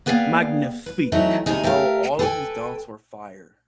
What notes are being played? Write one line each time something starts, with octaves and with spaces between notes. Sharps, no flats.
A#3 B3 G#4 D5 F5 G5
B4
E3 F#3 A3 C4 D#4 E4
D2 G#2 C3 D#4 G#4
A3 G4 A#4 D#5 F5
G#4 A4 B4 C#5 G5 G#5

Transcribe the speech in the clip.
Magnifique. bro, all of his dunks were fire.